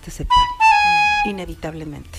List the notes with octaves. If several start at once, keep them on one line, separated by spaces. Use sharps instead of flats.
B5
A5
G#5